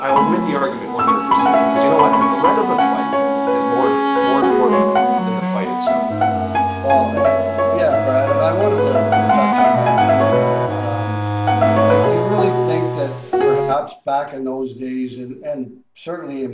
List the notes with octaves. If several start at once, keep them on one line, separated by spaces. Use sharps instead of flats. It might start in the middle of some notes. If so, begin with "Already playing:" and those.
Already playing: E6
G#5
G#3 B5
F#3
B3
E6
C#4 C#6
B5
G#5
F#5
E5
C#5
B5
B5
C#6
C#4 B5
B3
C#4 F#5
C#4
C#5
B4
G#4
B4
C#4 F#4
B3 G#4
G#3
C#5
G#3
F#5
B3
F#3
F#3
B3
B3 E5
G#2
F#5
F#2
G#5
G#5
C#5
E5
C#5
G#2 E5
C#5
G#4
B4
E5
F#5
G#3 F#5
B3
F#5
E5
B2
G#5
G#2 F#5
E5
C#5
B2 B4
G#2
F#5
E5
C#5
B4
B2 G#4
F#4
F#4
C#3 G#4